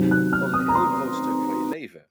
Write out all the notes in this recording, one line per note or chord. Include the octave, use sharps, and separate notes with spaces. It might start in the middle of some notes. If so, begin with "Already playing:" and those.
Already playing: C3 D#3 F#3
F#6
F6
D#6
A#5
C6